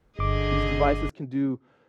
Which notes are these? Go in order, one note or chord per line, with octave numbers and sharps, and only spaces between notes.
G1 D3 G#4 D#5 D6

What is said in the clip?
These devices can do